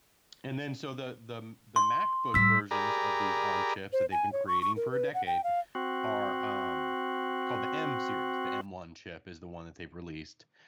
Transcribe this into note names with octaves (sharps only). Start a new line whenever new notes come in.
C6
A2 G3 E6 B6
G4 G#4 A#4 D5 A#5 B5
C5
G#5
C#5
C#6
C#6
A#4
B4
F#5
G5
F5
C4 F#4